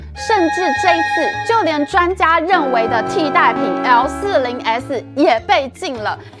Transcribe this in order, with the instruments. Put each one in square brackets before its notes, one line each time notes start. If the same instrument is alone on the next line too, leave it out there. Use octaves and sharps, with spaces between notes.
[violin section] G#5 A#6
[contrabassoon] F#2 [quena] E4 [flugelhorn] G5
[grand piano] C#4